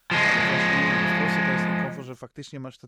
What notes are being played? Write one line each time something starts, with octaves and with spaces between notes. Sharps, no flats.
F3 G#3